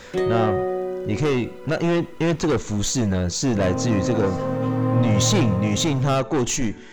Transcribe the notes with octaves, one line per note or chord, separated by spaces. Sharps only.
F#3 D#5
A#2 D#3 C4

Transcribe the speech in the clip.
那也可以，那因为因为这个服饰呢是来自于这个，女性，女性她过去